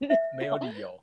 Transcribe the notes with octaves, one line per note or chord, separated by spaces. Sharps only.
E5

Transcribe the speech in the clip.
没有理由。